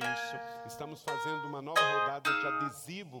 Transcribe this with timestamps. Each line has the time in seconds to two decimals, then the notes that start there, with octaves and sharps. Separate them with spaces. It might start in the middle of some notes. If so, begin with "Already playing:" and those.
0.01 A#3 G#5
1.08 A#4
1.76 G#4 C5 D#5 G#5
2.25 D#4 G#4 F5 E6